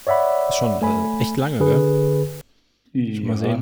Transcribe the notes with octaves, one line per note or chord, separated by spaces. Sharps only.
C#5 D5 E5 F#5 B5
A3 G#5 B5
D3 G#4 B4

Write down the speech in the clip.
ist schon äh, echt lange, gell? Ich ja, mal sehen.